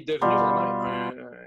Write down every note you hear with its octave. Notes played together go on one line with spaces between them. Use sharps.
B2 G3 F4